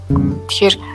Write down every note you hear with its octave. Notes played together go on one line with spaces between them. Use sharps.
E2 G2 C#3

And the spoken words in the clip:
Тэгэхээр